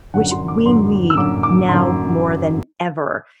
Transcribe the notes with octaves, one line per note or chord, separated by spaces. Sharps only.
F#2 D3 F#5
C6
D6
F#2 D3 C6
E6
F#2 D3 D6
D6
F#2 D3 C6